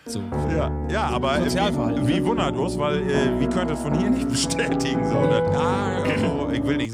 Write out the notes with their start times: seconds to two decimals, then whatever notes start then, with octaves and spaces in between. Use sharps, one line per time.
0.06 A#3
0.32 D2
0.58 D2
0.83 A#3
1.09 B1 F#4
1.35 B1 E4
1.60 A#3 E4
1.73 D4
1.86 B1 C#4
1.99 D4
2.12 F#3
2.37 A#1
2.63 F#3
2.88 F#3
3.14 B1 E4
3.41 A#3 E4
3.66 A#3
3.92 B1
4.17 C#3
4.43 E3
4.69 C#3 G4
4.94 E3
5.15 C#5
5.20 E3 B4
5.46 G1
5.72 E3 G4
5.85 A#4
5.97 E3 B4
6.10 A#4
6.23 C#2 E4
6.36 D4
6.48 C#3 C#4
6.61 D4